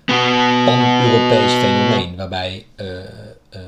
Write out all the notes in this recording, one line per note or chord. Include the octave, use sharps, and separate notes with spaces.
B2 B3